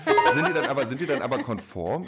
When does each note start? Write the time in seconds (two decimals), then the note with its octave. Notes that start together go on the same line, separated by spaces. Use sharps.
0.09 G#4
0.17 A#5
0.26 B4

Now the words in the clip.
sind die dann aber, sind die dann aber konform?